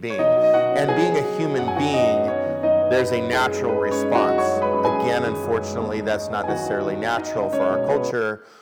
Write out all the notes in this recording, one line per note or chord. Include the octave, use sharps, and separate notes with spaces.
C#5
B2 D#4 D#5
F#3
D#5
B2 F#4 F#5
C#4
F#3 G#4 G#5
F#3
F#3
F#3
F#2 F#5
G#5
D#3 F#4 F#5
F#2 D#4 D#5
B3
B3 C#4 C#5
D#3
F#2 D#4 D#5
B3
D#4 B4
F#2
G#3 G#4
G#3
D#4 B4
G#3
C#4 C#5
D#4
F#4 F#5
D#4
F#2 C#5 C#6
G#3
B4 B5
F#2
G#4 G#5
F#2
F#2
D#3
F#2
G#3
D#2
D#4
D#4
B3
G#5
D#3 F#4 F#5
D#4
D#3
D#4
D#4 D#5
C#2
G#3 C#4 C#5
B2
B2 B4